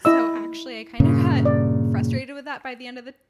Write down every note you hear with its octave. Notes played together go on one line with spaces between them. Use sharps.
E4 D#5 E6
G2 A#2 C#3
D5